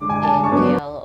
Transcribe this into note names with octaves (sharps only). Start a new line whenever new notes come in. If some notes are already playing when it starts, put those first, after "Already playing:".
Already playing: D3 G#3 D4 D6
G#5
A5
C#6
F#3 B3 D4 D6